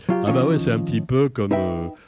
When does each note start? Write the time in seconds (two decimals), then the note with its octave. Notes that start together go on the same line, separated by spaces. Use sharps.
0.09 F#3 F4 G4
0.27 D#3 F3 C#4 D#4 F4 C#5
1.51 D#4 B4 E5 G5